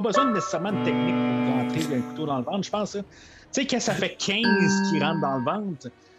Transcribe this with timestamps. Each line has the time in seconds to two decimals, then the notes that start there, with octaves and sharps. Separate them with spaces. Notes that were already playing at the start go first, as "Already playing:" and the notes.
0.14 D5 C#6 E6
0.67 B2 D3
4.44 G3 A#5 G6 G#6